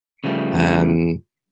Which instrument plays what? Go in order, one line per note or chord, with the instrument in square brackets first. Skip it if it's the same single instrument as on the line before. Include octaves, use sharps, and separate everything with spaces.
[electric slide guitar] C#3 F3 G3 A3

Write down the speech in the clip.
um,